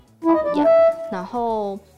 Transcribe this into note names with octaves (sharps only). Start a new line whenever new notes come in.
E4
D#5
D5
D4
E5